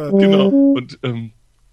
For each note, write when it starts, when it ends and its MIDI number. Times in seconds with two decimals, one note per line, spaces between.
0.11 0.47 55
0.51 0.73 61